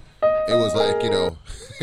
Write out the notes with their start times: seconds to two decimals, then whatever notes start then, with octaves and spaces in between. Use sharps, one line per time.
0.22 D#5
0.51 D#5
0.75 A#4
0.80 G#4
1.08 A#4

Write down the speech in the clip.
it was like you know,